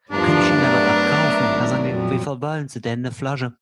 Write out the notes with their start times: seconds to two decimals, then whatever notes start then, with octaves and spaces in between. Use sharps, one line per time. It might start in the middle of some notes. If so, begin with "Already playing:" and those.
0.12 E2 G2 F3 F#3 A3 D4 A#4 D5
0.55 B3 A#4 E5
1.49 G#1
1.92 F2 A#2 F3 F#3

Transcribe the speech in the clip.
könnte ich Ihnen da was abkaufen? Da sagen die, wie viel wollen Sie denn, eine Flasche?